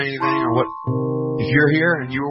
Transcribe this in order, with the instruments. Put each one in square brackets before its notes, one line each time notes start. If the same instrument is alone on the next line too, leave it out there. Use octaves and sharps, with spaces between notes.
[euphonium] E4 [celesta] A5 C6 C#6
[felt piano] C3 [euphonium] D#3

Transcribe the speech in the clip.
say anything or what. If you're here and you were